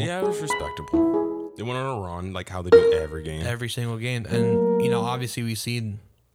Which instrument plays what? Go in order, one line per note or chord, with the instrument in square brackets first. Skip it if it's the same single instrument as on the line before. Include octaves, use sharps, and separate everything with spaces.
[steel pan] G#4
B5
E4
G#4
[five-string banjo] A#4
[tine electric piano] F#3 A3 A#3 [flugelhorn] A#4